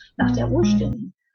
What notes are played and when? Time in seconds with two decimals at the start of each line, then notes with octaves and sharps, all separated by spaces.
0.21 A#1 A#2 B3
0.63 G#3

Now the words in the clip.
nach der Uhr stehen.